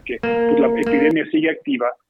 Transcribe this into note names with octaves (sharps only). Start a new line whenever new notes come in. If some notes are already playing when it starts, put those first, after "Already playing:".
A#3
A#3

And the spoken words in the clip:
que pues, la epidemia sigue activa,